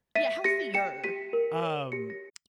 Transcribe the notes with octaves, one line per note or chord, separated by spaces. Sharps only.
E5 B6 D#7
G4 A#6 C#7
G5 C#7 E7
G4 B6 D#7
A#4
C#5
G4 A#6 C#7
A#6